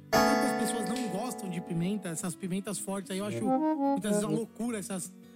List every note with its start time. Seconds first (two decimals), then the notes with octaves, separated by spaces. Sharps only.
0.13 A3 B3 C#4
3.23 A#2
3.42 C4
3.56 D#4
3.75 C#4
4.03 G#3
4.22 D#3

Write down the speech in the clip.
Tantas pessoas não gostam de pimenta, essas pimentas fortes aí eu acho muitas vezes uma loucura essas